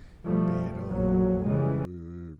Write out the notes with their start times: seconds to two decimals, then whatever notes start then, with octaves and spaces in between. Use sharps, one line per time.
0.24 B2 F3 G3 A3
0.88 A#1 E2 A#2 F#3
1.43 C#3 E3 G3 G#3